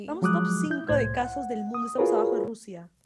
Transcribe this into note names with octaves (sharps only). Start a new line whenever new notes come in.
F3 F#3 G#3 D6 D#6 F#6
E4 G6
C2 A2 C5 G#6
F#5
D#6
F4 F#4 G#4 A#4 B4 C#5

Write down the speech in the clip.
Estamos top 5 de casos del mundo, estamos abajo de Rusia.